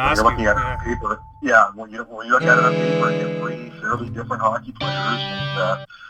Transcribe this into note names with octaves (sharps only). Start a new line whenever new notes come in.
D1 G1 A5
D3 E3 G#3
A2 C3
C#3 D4 D5 G5
C#3